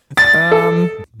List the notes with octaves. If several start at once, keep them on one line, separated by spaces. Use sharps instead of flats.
A6
A4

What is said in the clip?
Ähm,